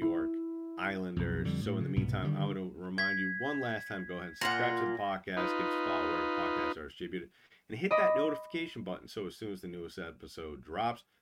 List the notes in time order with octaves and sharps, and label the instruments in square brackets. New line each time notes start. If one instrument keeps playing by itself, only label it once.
[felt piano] E4
[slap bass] B1 F2
F2 D3 G3
A2
C#3
C2 G#2 B2 B3
D3 D#3 G3
[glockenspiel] G#6 B6
[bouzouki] A#2 F4 F#5 [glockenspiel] A#6
[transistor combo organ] D#4 F4 B4
[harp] D#5 B5 D6 A#6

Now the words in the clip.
York Islanders. So in the meantime, I want to remind you one last time: go ahead and subscribe to the podcast, give us a follow wherever podcasts are distributed, and hit that notification button so as soon as the newest episode drops